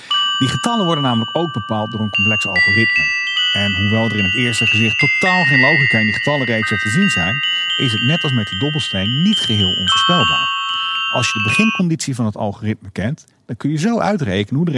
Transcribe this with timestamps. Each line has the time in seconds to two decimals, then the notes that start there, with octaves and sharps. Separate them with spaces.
0.11 D6 G6 F#7
2.15 F7
2.56 B6
2.90 F7
2.96 E7
3.27 G7
3.36 D#6 F#6 F#7
3.77 F#7
4.19 F7
4.58 F7
4.67 E7
4.76 F7
4.99 C7
5.26 A#6
5.45 A#6
5.54 B6
5.73 E7
5.81 F7
6.21 F#7
6.62 D#6 G6
7.02 F7
7.43 F#7
7.70 G7
7.97 F7
8.25 F#7
8.52 G7
8.79 G7
9.05 F#7
9.33 G7
9.60 F#7
9.87 C#6 E6 G6 G7
10.20 F7
10.28 F#7
10.69 F#7
10.95 F7
11.24 E7
11.40 E7
11.50 D#7